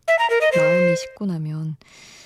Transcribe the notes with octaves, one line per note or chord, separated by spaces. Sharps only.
E5
A#5
A#4
D#5
C5